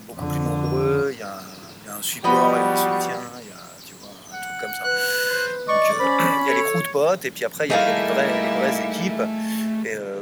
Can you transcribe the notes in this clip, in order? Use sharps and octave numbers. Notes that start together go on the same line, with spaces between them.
F2 D3
F3 G3 B3 F#4 D#5 B5
F#5
B4 F#6
C5
D5 D#5 C#6
C#4 C5 B5
A4 C#5
G3 A3 A#3 D#4 E4 G#4 F5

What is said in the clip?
beaucoup plus nombreux, il y, a, un- il y a un support, il y a un soutien, il y a tu vois, un truc comme ça. Donc euh, il y a les crews de potes et puis après il y a les, vraies, les vraies équipes. Et euh,